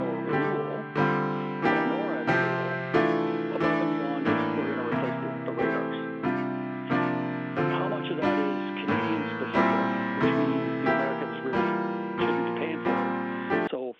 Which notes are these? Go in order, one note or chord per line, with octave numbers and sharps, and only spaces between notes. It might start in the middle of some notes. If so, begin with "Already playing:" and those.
Already playing: C3 E3 G3
D3 A3 D4 G4
D3 G3 C4 F4
E3 A#3 D4 G4
C3 F3 C4 G4
E3 A3 D4 F4
E3 A3 D4
A2 E3 A#3 D4
C3 E3 A#3 E4
E3 A3 C4 G4
C3 G3 D4 F4
C3 F3 A#3 D4 F4
D3 F3 C4 F4
G3 D4 F4
A2 E3 A#3
A#2 G3 C4 E4
C3 E3 A3
E3 A#3 E4 G4
E3 G3 A#3 F4
A#2 F3 A#3 F4
A#2 G3 C4 F4
F3 A3 D4 G4